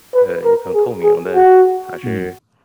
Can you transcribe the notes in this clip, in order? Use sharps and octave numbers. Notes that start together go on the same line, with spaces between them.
B4
A#4
G#4
G#4
F#4